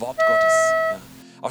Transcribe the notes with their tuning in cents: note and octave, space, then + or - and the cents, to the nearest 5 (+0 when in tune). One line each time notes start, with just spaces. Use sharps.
E5 -30